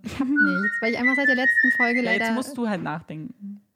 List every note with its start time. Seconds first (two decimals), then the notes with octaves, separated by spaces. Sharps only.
0.36 F#6
0.44 F6
0.63 A#6
0.83 C7
1.04 B6
1.24 A6
1.44 A#6
1.57 A6
1.63 A#6
1.79 B6
1.94 C7
2.10 B6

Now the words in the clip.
Ich hab nichts, weil ich einfach seit der letzten Folge ja, leider. Jetzt musst du halt nachdenken.